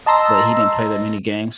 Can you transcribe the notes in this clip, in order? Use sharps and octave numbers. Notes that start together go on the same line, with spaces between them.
D#5 A5 A#5 C6 E6 A#6